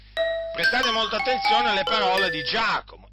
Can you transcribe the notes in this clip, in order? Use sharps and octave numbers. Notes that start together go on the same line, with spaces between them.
E5
G6
C#6
G5
G#5
B4
A6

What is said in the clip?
prestate molta attenzione alle parole di Giacomo.